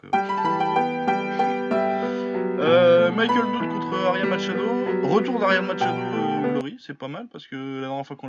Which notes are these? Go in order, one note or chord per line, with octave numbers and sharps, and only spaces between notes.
G3 G5
B5
A5
E3 B5
G5
B3 G5
G3 G5
B3 G5
G3 E5
B3
F#3
B2
A3
B3 B5
E3
B3
G3
B3
F#3
B3
G3
B2 G5
A3
B3